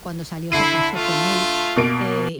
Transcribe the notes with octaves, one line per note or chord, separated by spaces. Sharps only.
D3 E4 C7 D#7
A3 F4
B2 A#3 D7